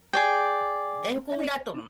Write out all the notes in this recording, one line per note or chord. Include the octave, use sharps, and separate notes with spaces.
G#4 D5 G5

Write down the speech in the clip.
Es un dato.